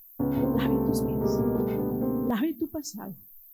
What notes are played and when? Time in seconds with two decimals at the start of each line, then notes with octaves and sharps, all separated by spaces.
0.19 C#2 B3 C#4
0.36 C#2
0.42 A#3 C4
0.54 C#2
0.65 A3
0.71 G3
0.87 B2 A3
1.04 C#2
1.21 G3 G#3 A#3
1.38 B2 G#3 A#3
1.55 G3 A3 B3
1.73 D3
1.78 A3 B3
1.90 D3 B3
2.01 A#3 C4
2.07 G3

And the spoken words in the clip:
lave tus pies, lave tu pasado,